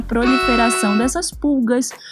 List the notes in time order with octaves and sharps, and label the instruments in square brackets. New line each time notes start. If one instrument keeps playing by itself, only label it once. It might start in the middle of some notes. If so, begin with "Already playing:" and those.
[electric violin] F#4 E5